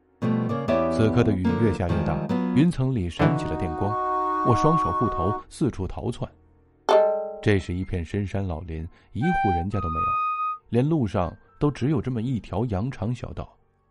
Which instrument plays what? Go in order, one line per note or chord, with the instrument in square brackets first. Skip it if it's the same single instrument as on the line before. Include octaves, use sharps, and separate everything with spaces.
[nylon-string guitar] B2 F3 G3 A3 B3
C#3 A#3 D5
E2 B3 G4 C#5 D5 E5
D3 F3 A#3
D#3 F3 G3 G#3
F#3 B3 F4
[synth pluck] D3 E3 [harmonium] D#4 F#4
[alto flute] C#6
[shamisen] G3 G#3 A4
[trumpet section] G5
D#6